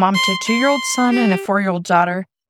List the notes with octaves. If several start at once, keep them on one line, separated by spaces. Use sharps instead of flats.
C6
C6
G4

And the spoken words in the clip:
mom to a two year old son and a four year old daughter,